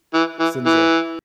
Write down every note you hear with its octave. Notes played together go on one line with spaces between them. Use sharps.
E3
E3
E3